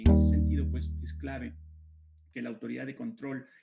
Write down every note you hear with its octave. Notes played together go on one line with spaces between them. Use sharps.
D#2 G3